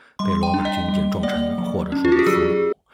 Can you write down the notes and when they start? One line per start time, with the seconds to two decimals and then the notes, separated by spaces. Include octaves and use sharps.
0.19 G3 C6
0.43 G5
0.54 D4
0.65 D#5
0.88 G3
1.23 A#3 D5
1.58 F#3
1.92 C#4
2.05 F4
2.12 F#4
2.19 G4
2.27 F#3 G#4